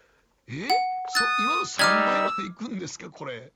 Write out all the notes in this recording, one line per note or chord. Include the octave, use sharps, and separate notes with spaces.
F#5
D#6 F#6 A6
G3 D#4 D6 E6 F6 G#6